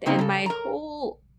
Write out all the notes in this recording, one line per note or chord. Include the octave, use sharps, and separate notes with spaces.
C#3 A#3 C4 D#4
C#3 A4
A#4 A#5